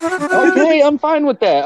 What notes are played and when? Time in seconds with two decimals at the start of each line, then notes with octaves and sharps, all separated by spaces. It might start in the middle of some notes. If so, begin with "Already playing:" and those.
0.01 E4
0.10 F#4
0.19 D4
0.29 F#4